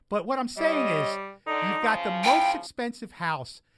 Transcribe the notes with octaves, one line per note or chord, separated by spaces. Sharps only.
G2 G3 C#5 D#5
D3 D#4
C#3 F3
E4 G5